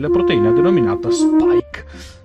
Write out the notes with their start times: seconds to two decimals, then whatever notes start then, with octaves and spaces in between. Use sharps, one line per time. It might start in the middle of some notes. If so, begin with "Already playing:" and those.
0.07 F4
1.05 F4
1.17 D#4
1.30 D#4
1.42 F4